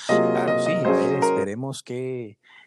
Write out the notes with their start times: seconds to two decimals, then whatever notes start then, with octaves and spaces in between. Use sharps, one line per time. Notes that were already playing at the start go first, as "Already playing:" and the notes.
0.09 C3 F#3 A#3 F4 G#4 D#5
0.48 D#5
0.66 D#5
0.85 F#3 C#4 G#4 C5
1.22 A#4